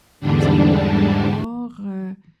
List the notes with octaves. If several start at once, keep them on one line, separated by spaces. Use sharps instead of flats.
E2 G#2 D3 G3 D4